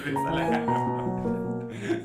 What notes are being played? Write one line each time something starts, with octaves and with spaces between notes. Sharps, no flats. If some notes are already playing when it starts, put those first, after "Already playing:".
C#3
A#5
E3
G#5
A#3
B2 A#5
B2
F#3
A#3
B2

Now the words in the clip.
Risa la cara,